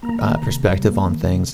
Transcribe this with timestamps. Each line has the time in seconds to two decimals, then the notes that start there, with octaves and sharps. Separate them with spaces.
0.03 A#3 A#5
0.23 D#3
0.42 C3
0.63 G3
0.83 A#3
1.03 D#3
1.24 C3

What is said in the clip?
uh, perspective on things.